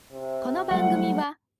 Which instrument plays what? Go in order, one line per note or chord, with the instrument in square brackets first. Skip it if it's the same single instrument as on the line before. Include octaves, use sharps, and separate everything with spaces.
[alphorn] C3
[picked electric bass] F#3 G3 A3 [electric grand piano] F#5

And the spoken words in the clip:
この番組は、